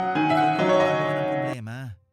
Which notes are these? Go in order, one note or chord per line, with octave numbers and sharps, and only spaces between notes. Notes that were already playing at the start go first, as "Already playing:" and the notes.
Already playing: F#3 F#5 D#6
D#3 G#5
E5
F#5
F#3 D#5
C#5
D#5